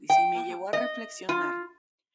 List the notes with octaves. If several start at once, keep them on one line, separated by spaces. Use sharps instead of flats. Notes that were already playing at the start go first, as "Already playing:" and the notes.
G5
D#5
F4